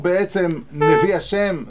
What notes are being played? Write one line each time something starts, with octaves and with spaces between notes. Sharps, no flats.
A4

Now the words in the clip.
בעצם נביא השם,